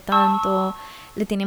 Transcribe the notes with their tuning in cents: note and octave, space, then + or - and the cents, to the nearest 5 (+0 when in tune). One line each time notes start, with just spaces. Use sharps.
A5 +0 C#6 -25 E6 -20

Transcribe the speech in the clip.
tanto, le tiene